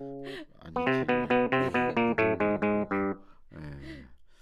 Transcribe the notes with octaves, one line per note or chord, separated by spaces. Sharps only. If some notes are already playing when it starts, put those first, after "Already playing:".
Already playing: C#3
B3
C3 C4
B2 B3
B2 B3
C3 C4
B2 B3
A#2 A#3
A2 A3
G#2 G#3
G#2 G#3
G2 G3